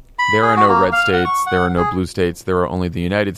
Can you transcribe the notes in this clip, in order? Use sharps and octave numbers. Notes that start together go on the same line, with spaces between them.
B5
G#4
F#4
A#3
F5
F#5
C#6
F#5
G#4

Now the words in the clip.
there are no red states, there are no blue states, there are only the United